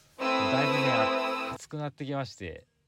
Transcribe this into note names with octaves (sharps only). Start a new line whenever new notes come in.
A3 C4 E4 B4 D#6 E6